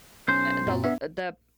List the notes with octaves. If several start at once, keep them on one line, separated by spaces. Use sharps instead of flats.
B1 C#4 C5
F#2 A#2 C4
B3 D4 E5